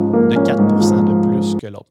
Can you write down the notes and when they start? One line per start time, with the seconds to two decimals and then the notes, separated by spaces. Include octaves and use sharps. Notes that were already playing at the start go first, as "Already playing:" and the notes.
Already playing: G#2 F3 C#4
0.13 A#3
0.36 C#4
0.58 G#2
0.81 F3